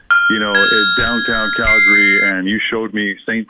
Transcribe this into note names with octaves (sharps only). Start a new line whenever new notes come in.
F6
G#6
C7